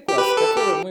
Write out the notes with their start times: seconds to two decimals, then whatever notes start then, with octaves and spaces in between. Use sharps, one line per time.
0.09 G4
0.18 B4
0.37 A4
0.57 G4